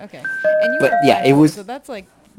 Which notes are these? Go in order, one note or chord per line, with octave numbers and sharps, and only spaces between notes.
G6
D#5
G6
F5